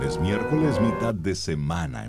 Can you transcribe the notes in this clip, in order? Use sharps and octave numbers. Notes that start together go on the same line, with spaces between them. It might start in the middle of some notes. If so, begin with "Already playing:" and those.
Already playing: E2 A#4
B2
B2 B4
E2
C#5
G3 C5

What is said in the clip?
Es miércoles, mitad de semana.